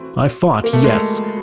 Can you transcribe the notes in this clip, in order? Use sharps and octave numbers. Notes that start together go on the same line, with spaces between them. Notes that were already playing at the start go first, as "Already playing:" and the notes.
A#3
A3
G#3
A3